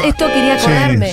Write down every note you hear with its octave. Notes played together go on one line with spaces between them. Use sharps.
B1 C5 D5 G#5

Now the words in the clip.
esto quería acordarme.